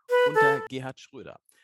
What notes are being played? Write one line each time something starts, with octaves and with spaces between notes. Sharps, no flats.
B4
A4